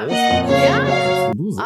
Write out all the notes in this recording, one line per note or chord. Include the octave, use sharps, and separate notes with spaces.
A#3 D#5 F#5
F2
C#3 C#5 F5
C#3
F#3 C#5 F5
F#3